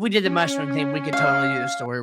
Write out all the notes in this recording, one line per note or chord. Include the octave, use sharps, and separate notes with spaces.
C#4
F5